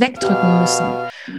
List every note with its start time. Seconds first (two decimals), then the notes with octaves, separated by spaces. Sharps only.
0.22 B2 G4 F5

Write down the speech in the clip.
wegdrücken müssen.